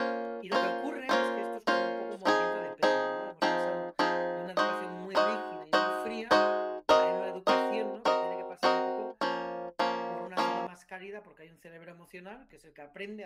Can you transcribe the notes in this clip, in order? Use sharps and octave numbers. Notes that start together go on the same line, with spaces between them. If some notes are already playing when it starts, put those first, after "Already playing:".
Already playing: A#3 C#4 F4 C5
A#3 C#4 F4 C5
A#3 C#4 F4 C5
A#3 C#4 F4 C5
F3 C4 D#4 G#4
F3 C4 D#4 G#4
F3 C4 D#4 G#4
F3 C4 D#4 G#4
G#3 D#4 F#4 C5 D#5
G#3 D#4 F#4 C5 D#5
G#3 D#4 F#4 C5 D#5
G#3 D#4 F#4 C5 D#5
C4 F#4 A#4 D#5
C4 F#4 A#4 D#5
C4 F#4 A#4 D#5
C4 F#4 A#4 D#5
F3 A#3 C#4
F3 A#3 C#4
F3 A#3 C#4